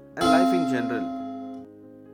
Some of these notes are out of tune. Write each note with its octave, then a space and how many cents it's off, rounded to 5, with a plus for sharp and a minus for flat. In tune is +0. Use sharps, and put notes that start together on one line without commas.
C4 +0 A4 -45 F5 -25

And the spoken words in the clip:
and life in general